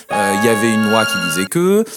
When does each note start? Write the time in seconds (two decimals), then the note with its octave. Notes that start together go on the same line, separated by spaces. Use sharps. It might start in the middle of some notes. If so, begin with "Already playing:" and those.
0.11 C#5 D#5 G#5
0.82 F6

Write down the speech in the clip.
Euh, Il y avait une loi qui disait que.